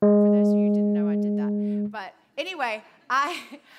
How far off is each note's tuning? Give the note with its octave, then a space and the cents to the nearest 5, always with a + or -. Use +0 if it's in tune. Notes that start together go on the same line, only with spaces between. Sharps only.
G#3 -10